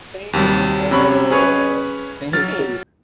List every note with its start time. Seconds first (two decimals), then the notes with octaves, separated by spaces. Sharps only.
0.33 D#2 C3 F#3 G3
0.91 C3 F#3 C#4 C#5 B5 C#6
1.30 C#4 G#4 B4 C#5
2.33 F#3 F6 A6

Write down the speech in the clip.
Sem, é, é sem receio,